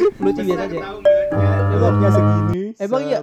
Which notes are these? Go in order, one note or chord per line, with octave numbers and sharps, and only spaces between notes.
D4
G4
G4
D5
G2 D#4
B4
G#2 B4
D#5